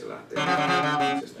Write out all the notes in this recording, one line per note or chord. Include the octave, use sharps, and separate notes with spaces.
D3 F#3
C#3 F3
D3 F#3
C#3 F3
D3
C#3